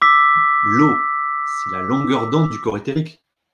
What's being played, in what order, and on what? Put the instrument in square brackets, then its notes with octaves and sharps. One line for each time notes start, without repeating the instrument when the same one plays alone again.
[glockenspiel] D6 E6 B6